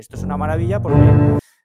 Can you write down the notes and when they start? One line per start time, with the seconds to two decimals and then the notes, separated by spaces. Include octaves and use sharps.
0.13 F#1
0.52 A#2
0.89 D2 G2 A#2 D3